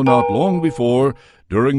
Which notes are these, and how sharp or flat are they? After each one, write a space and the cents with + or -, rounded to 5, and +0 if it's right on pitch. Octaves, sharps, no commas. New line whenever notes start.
B4 -40 G5 +45 A#5 +0